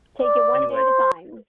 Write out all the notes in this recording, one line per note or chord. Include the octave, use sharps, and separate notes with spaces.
D5
C5